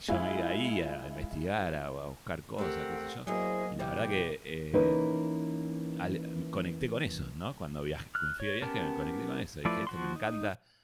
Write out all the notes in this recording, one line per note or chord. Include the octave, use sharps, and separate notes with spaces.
G#3 E4 F4
A3 C4 G4 A#4 F#5
E2 E3 F#3 A#3 G#4 C5 D#5
B2 E3 B3 G4
E3 A#3 C#4 D#4 B4
F6 F#6
C#5
B3 C#4 G4 A#4 A5
F3 A3 E4 B4 D5
F3 F#4 C6
D#4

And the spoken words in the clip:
yo me iba ahí a, investigar, a, a buscar cosas, qué sé yo. Y la verdad que eh, al- conecté con eso, ¿no? Cuando viaje, me fui de viaje me conecté con eso. Dije, esto me encanta,